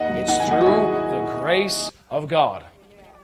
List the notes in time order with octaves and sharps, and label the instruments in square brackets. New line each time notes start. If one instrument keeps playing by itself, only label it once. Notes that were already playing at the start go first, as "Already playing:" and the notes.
Already playing: [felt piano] D#2 D#5 F#5
F#3
D#3 F#5
G#5
F#3 D#5 F#5
F#4
D#3 E4 G#4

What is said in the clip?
It's through the grace of God.